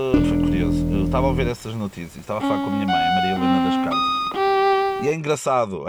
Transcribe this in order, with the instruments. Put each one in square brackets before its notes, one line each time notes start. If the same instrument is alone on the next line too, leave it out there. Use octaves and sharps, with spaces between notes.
[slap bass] E1 D4
[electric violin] C#4
F#5
C4
D#6
G4